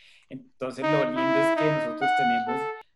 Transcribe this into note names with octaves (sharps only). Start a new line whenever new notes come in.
D#4
E4
D#4
F#5
A4